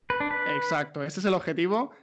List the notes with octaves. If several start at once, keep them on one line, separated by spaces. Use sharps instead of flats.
B4
D4
B4